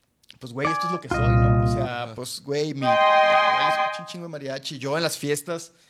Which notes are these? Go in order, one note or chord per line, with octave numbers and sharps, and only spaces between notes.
D5 G#5
C2 A#2 F4 D#5
D#5 G5 G#5 C6